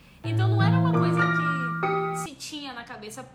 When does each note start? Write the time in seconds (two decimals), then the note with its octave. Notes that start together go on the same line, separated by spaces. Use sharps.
0.24 A2
0.59 E3 A#3
0.93 A#2 D6
1.17 D6 F6 A#6 D7
1.83 G4 D#6 C#7